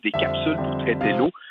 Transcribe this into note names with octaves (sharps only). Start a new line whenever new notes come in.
F2 D3 G3 C4 E5
F2 D3 G3 C4
C3 F3 C4 F5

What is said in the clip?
des capsules pour traiter l'eau,